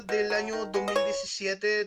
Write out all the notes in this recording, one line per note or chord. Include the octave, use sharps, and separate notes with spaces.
B2
F#3 A3
D#3
G#3 B3
D#5
E3 C#5